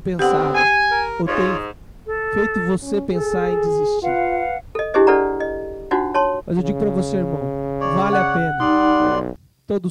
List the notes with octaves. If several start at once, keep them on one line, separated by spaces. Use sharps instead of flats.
D3 B3 C4 G4 F#5
G#5
A#4
G#2 F4 C#5
A4
C#4
G#4 A4
F4 B4 F5 F#5
A4 D#5
D4 E4 G4 G#4 C5 D#5
D4 A4 B4 D5 F#5 A#5
D#5
D4 D#4 F4 F#4 C5 F#5
C#5 A5 C6
C#3
C#5 D5
F#5
G3 D#4 D5 C6
B1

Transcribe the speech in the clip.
pensado, ou tem feito você pensar em desistir. Mas eu digo para você, irmão, vale a pena todo